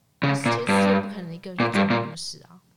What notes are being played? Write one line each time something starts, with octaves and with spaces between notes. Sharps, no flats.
C#3
A#2
G2
A#2
G2
A#2